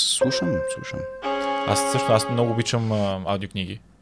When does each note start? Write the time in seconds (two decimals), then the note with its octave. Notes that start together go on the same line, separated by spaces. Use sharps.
0.21 C5
1.22 C#4 G#4